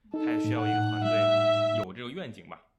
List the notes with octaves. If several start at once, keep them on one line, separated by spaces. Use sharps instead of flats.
D#4 A4
A2
F#5
A2
G3 E5